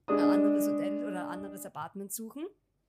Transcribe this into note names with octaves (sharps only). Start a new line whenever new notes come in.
G#3 D4 D#6